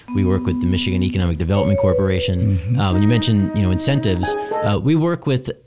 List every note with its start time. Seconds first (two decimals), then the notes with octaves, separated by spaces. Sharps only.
0.08 B3
1.55 C#5
1.89 B4
2.90 D#4
3.39 D#4
4.23 G#4 G#5
4.51 A4 D#5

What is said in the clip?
We work with the Michigan Economic Development Corporation. Mm-hmm. Um, you mentioned, you know, incentives. Uh, we work with